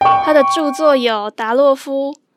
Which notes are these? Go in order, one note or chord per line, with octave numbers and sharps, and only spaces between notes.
G5 C#6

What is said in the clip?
她的著作有《达洛夫》